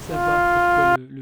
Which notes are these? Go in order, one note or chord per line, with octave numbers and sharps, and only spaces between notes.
F4